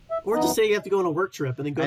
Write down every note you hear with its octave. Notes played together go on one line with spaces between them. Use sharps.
E5
F#2 E3 B3 D#4 D#5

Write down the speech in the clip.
Or just say you have to go on a work trip and then go I